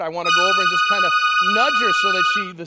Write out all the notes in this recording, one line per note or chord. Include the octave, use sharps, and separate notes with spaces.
D#6 F#6